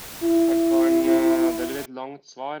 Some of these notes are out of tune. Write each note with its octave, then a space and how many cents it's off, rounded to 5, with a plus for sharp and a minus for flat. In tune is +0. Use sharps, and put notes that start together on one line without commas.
E4 +20